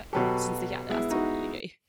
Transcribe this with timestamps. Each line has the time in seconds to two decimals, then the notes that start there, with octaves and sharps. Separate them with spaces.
0.13 B2 F#3 G4 A4 B4
0.90 G#3 B3 E4
1.11 D#4 F#4